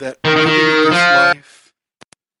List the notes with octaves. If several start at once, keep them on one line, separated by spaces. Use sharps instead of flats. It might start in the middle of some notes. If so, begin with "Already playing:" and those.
D#3
D#3
D#3
F3